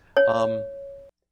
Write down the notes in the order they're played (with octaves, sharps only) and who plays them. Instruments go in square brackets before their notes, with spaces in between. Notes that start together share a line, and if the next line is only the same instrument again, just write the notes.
[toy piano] C#5